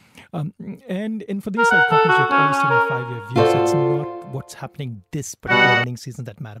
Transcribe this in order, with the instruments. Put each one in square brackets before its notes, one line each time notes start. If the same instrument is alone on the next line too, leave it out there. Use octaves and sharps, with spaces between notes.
[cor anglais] A#4
F#5
A4
F#4
C#4
C#4
A#4
[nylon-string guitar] F4 F#4 A4 C5 D5
[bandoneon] B2 G3 [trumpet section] F#4 F#5